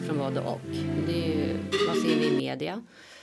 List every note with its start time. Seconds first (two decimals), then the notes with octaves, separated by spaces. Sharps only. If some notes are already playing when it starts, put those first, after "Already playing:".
Already playing: C3 F3 A3
0.60 F#2 D3 G3 C4 E4
1.72 G4
1.78 G3 A#3 D#4 G#4
1.93 G4
2.08 F#4
2.22 F#4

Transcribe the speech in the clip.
från både och. Det ju, vad ser vi i media?